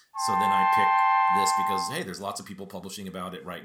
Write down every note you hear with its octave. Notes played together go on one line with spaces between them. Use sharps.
G5 A5 C6